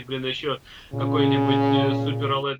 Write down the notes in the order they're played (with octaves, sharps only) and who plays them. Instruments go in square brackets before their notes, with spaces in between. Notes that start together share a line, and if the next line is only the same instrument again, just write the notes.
[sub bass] A#2 [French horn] C#3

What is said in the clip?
блин, еще какой-нибудь э, супер OLED